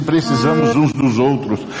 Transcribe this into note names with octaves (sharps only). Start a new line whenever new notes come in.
A#3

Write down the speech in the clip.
precisamos uns dos outros,